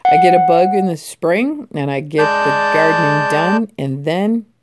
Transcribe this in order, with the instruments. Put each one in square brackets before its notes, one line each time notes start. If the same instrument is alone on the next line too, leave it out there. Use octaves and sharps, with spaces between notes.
[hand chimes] F#5
[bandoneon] G#3 D5 A5 G6